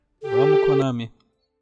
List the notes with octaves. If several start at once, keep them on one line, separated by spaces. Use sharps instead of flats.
G4 A4